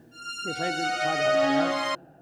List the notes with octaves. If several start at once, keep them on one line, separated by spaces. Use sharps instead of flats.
F6
F#5
D#5
C#4
C6